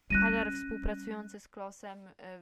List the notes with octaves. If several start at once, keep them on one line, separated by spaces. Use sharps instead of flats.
G3 C#4 F#6 A#6 D#7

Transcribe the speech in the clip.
Kadar współpracujący z Klosem